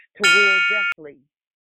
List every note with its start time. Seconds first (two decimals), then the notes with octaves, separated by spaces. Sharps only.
0.24 F6 A6 C#7 D#7 F7 G7